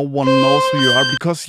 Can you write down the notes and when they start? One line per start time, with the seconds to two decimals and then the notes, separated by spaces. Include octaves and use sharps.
0.24 C5
0.78 G6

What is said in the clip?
one knows who you are? Because